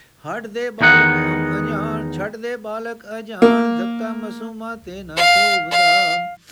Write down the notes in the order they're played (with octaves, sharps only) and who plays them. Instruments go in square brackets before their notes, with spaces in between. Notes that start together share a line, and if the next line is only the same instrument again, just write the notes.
[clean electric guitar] E2 D#3 D#4 F#5
[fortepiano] A#3
[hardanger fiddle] F5
F5